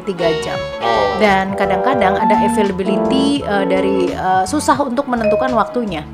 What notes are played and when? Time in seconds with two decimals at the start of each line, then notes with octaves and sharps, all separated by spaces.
0.18 F#4 A#4
0.49 C#5
0.82 G4
1.52 G4 B4 D5 F5 G5
2.20 A#3 A5
2.85 F3 G3 A3 A#3 E4
3.50 C#4 A4 B4
5.24 D#5